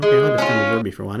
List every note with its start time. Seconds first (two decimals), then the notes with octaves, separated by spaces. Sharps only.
0.02 G#3
0.38 C#4 F4